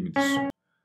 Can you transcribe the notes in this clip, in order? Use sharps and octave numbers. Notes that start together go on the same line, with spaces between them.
C#4